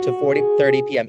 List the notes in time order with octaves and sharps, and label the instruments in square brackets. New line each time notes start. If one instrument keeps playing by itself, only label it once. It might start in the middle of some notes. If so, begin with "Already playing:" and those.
Already playing: [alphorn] F#4
G#4